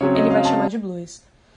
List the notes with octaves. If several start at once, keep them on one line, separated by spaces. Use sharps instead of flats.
C#3 F#3 C4 C#5
D#5
F5
A5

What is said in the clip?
ele vai chamar de blues.